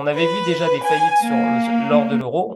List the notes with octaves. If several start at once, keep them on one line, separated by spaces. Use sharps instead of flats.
B4
G#5
A#3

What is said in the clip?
On avait vu déjà des faillites sur, lors de l'Euro.